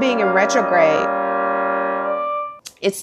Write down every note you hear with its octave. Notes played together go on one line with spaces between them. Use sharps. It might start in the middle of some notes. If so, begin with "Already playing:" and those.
Already playing: G3 A#3 C#4 F4
F5
D#5
D5